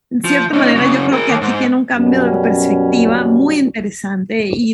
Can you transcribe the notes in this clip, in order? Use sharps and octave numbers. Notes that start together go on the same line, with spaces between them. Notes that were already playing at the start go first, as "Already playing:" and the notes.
F3
C#4 D#4
F#2 C#3
G#4 A#4
D#2
G#2
F#2 B2 G3 C#4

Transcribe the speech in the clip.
en cierta manera, yo creo que aquí tiene un cambio de perspectiva muy interesante y